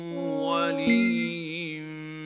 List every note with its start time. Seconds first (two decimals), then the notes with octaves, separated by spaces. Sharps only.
0.13 C#4
0.87 A#3 C7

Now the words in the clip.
ولي